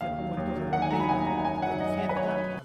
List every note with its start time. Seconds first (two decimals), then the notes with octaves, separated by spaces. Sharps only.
0.01 D#2 F5
0.18 D#3 F#3
0.37 D#2
0.55 D#3 F#3
0.73 D#2 F#5
0.82 G#5
0.90 D#3 F#3 A#5
1.00 B5
1.09 D#2 G#5
1.27 D#3 F#3 A#5
1.45 F#2 G#5
1.62 D#3 F#3 F#5
1.80 F#2 D#5
1.99 D#3 F#3 D#5
2.09 B4
2.16 F#2 C#5
2.35 D#3 F#3